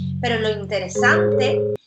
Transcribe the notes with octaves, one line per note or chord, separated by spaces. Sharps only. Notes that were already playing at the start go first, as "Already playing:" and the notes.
Already playing: F#2 C#3 F#3
A2 G#3 G#4 C5
C#5
G#4 C5
A4 C#5
G#4 C5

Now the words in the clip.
Pero lo interesante